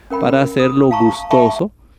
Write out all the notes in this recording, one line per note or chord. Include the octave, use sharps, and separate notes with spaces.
C#4 A#4 G5 B5
D#6
F5 A5 A#5 C#6
E5 F#5 A5 B5 C#6 D6